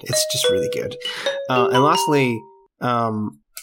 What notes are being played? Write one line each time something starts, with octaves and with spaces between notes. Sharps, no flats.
D#5
B4
F#7
C#5
G4
B5
A#5